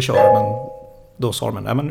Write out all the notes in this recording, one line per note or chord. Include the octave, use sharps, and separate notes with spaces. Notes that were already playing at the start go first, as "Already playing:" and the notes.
B4 C5 D5 D#5 G#5